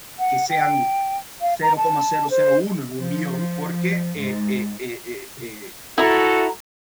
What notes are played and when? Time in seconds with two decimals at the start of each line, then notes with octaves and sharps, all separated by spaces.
0.19 F#5
0.50 G5
1.41 F5
1.62 A#5
1.78 A5
2.31 C5
2.99 F3
4.18 G#2
5.98 E4 F#4 A4 A#5